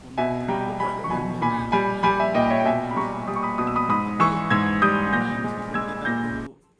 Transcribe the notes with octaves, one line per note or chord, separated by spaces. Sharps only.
B2 E5 G#5
G3 G5 A#5
G3 G#5 B5
C#6
B2 G#5 B5
A#2 G#5 B5
G3 G#5 B5
G3 G#5 B5
E5 G#5
A#2 D#5 G5
C#5 E5
G5
B2 E5 G#5
B5
G3 A#5 C#6
G3 D#6
C#6
B5 D#6
B2 D#6
E6
B5 D#6
G#2 B5 D#6
E3 C#6 E6
G#2 E6 G#6
G3 D#6 G6
A#2 G6 A#6
G#3
G#3 E6 G#6
A#2 G6 A#6